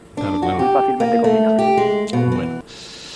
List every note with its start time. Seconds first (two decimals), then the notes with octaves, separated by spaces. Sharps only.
0.17 D4
0.42 F#4
0.59 G4
1.00 A#3
1.24 A3
1.59 G4
1.77 G#3
2.13 B2
2.32 E3